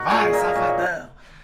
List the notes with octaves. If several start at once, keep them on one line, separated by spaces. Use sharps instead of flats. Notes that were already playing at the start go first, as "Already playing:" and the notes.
Already playing: D#4 F#4 A#4
A#2 G#4
A#2 A#4
A#2 C#5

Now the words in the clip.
Vai, safadão.